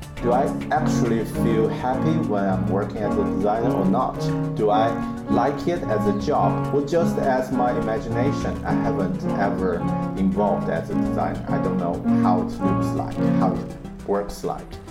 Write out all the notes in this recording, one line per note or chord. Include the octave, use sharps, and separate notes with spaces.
C#3 F3 G#3 C#4
C#3 F3 A#3 C#4
D#3 G#3 C#4
A#2 F3 A#3 C#4
A#2 G#3 C#4
D#3 A#3 C#4
C#3 F3 C#4
D#3 C#4
A#2 A#3 C#4
C#3 G#3 C#4
A#2 G#3 C#4
C#3 A#3 C#4
C#3 G#3 C#4
D#3 G#3 C#4
A#2 F3 C#4
D#3 G#3 C#4
C#3 F3 A#3 C#4
C#3 F3 C#4
D#3 G#3 C#4
A#2 G#3 C#4
C#3 F3 A#3 C#4
A#2 A#3 C#4
A#2 F3 G#3 C#4
C#3 F3 A#3 C#4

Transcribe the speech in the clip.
Do I actually feel happy when I'm working as a designer or not? Do I like it as a job or just as my imagination? I haven't ever involved as a designer. I don't know how it looks like, how it works like,